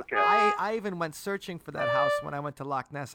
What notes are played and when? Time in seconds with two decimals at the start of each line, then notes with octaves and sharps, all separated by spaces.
0.15 G#4
1.78 D5